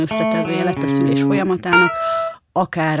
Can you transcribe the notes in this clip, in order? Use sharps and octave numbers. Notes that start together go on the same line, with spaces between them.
A3
F#3
C#3
A#4
E5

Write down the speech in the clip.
összetevője lett a szülés folyamatának, akár